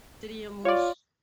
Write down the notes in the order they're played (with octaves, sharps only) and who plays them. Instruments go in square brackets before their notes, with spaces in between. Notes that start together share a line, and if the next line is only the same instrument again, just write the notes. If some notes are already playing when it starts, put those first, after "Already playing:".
[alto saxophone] F4 [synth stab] C#5 D5